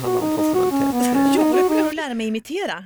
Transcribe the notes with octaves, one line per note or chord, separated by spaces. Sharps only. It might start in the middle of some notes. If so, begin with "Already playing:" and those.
F#4
D#4
D#4
F#4
C#4
B3
C#4
D#4
F#4
D#4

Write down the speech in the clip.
handlar om professionalitet. Jag håller på att lära mig imitera.